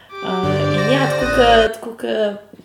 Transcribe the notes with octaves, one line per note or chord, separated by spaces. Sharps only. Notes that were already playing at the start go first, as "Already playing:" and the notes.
G4 D6
G2 D3 D5
C5 A#6
A1 D#6 F#6